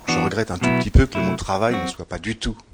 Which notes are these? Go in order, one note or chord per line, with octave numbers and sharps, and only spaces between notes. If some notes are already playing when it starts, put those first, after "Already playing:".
E3 B3 D4 F#4
B2 F#3 B3 E4
C3 F#3 A3 E4
F#3 C4 F#4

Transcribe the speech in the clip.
Je regrette un tout petit peu que le mot travail ne soit pas du tout